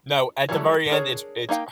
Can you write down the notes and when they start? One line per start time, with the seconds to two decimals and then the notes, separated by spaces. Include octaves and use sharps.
0.49 E3 F#3 G3 A3 A5
0.90 D4 G#4 A#4 B4 C#5
1.49 A#3 D#4 F5 G5